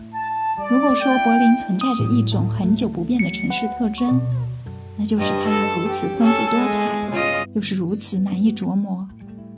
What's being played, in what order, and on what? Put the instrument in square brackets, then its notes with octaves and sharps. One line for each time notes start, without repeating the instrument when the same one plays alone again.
[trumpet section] A5
D5
G5
[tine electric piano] D#6
A2
A3
C#7
F#5
C#6
B2
[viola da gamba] G2 D#5
A4
G4
C#4 A4
G#3
C#3 F4 D#5